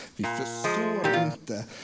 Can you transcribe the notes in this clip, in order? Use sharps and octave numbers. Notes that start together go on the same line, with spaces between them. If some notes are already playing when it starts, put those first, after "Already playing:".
A#2
F3 G#3
A#2 G4
F4